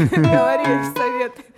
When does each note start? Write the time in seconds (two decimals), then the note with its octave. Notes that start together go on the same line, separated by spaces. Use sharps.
0.24 E4
0.64 C#3
0.96 B4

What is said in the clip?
Говори, совет.